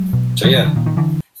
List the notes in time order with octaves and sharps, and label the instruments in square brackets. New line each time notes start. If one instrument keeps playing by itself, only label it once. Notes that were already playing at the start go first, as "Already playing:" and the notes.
Already playing: [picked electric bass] F#3 G#3
B2
B2 E3 F#3
D#3 F3
D3 E3
A#2 D#3
D#3
D3 E3